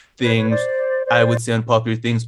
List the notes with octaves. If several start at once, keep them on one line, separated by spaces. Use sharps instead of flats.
B4 C#5
B4 C#5
C5 D5
C5 D5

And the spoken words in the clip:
things. I would say unpopular things.